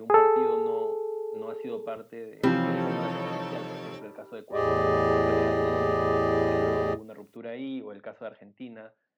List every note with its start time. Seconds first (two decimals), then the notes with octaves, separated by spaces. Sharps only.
0.10 G#4 A4
2.43 C3 E3 F3 G3 C4 D#4 A4 C#5
4.52 E2 A2 G4 G#4 D5 D#5